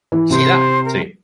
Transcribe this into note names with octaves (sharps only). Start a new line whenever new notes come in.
E3
C3 C5
A#4